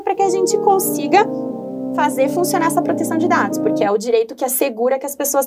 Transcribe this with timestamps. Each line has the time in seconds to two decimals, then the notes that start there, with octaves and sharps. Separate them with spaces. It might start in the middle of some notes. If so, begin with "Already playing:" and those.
0.15 D#3 G3 A#3 A#4
0.48 G#4
0.81 C3 D#3 A#3 D4
1.14 C4
1.47 C3 G3 C4
2.13 D3 G#3 C4 D4
2.80 A#2 G#3 C4
3.14 D4
3.47 D3 F3 C4 D#4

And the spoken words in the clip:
para que a gente consiga fazer funcionar essa proteção de dados, porque é o direito que assegura que as pessoas